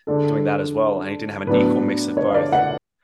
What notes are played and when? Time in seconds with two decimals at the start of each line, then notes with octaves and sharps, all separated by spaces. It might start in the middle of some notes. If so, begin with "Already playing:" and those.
0.07 D3 G#3 D4 A4
1.47 A2 F#3 B3 D4 B4
2.17 C#5
2.30 F5
2.34 D5
2.52 F#5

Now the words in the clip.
doing that as well, and you didn't have an equal mix of both,